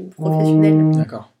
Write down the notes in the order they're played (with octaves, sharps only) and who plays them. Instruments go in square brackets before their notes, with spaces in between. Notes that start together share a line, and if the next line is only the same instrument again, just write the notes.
[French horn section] D#3